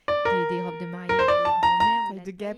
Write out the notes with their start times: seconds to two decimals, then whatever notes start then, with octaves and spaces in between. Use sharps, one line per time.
0.08 D5
0.25 A#4
1.09 A#4
1.19 C5
1.28 D5
1.45 A5
1.63 A#5
1.80 A#5